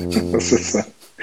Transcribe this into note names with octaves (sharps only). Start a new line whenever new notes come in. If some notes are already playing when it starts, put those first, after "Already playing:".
Already playing: F2